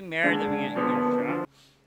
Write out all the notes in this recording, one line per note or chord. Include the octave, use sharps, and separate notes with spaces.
F2 D3 G#3 D4
D#2 D3 F3 B3
D3 F3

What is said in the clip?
merda vir me achar.